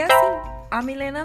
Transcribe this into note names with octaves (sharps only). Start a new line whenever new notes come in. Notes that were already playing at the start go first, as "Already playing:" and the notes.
C5 E5 G5 A#5 B5